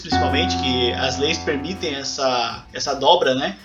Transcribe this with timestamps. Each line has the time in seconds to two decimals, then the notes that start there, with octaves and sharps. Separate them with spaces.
0.12 F2 F#4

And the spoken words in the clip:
principalmente, que as leis permitem essa, essa dobra, né?